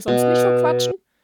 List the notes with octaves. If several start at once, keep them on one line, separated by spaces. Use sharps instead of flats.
B2